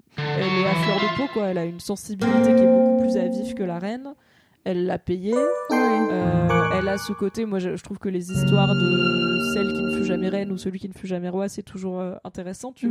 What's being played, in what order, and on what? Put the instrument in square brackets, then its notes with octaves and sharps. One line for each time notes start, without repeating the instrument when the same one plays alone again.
[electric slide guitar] D3
F#3
E3
E5
F4
[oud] A#3 C4
[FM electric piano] B4 D5
D#4 A4 G5 C6
E2 A2
A#4 G#5 C#6 D6 F#6
[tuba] D#2 [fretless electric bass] C#3 F#3 [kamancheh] F6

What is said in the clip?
elle est à fleur de peau, quoi. Elle a une sensibilité qui est beaucoup plus à vif que la reine. Elle l'a payée. Oui. Euh, elle a ce côté. Moi, je, je trouve que les histoires de celle qui ne fut jamais reine ou celui qui ne fut jamais roi, c'est toujours euh, intéressant, tu Mhm.